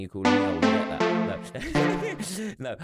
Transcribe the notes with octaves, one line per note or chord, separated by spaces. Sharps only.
B3 D4
A3 C4
F3 A3
D3 F3